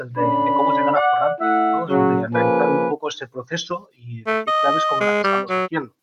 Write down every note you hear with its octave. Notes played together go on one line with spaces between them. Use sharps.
D3 C#4 D4 B5
D5 F#5
A3 E4 E5 F#5
C#3 F#3
C#3 F3 A#3 B4 G#5
A3
D#5
G#3
G3
F#3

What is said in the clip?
el de, cómo llegar a forrarte, ¿no? El de analizar un poco ese proceso y decir claves como la que estamos diciendo,